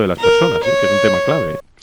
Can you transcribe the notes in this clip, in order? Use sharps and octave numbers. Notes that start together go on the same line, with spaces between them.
A#4
C#5